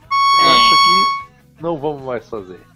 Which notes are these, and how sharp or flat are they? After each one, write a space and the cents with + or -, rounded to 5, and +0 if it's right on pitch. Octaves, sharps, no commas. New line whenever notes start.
C#6 +0